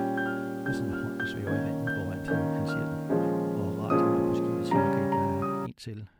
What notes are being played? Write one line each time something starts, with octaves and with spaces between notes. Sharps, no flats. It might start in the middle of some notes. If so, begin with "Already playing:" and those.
Already playing: A#2 G3 C#4 G5
G6
F6
A#2 G3 C#4 G6
F6
G6
D#3 A#3 C#4 G#6
G6
D#3 A#3 C#4 G6
F6
A#2 F3 G#3 C#4
A#2 F3 G#3 C#4 D#6
C#3 G3 C#4 A#5
A#5
D#6